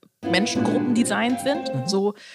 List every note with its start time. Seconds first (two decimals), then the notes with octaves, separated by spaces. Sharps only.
0.23 B3 E4 F4 B4
0.55 A#2 D3 G3 G#3 D4 F#4
0.97 C4
1.28 E4 F5 G5
1.54 C4 C5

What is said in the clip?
Menschengruppen designt sind. Mhm. So.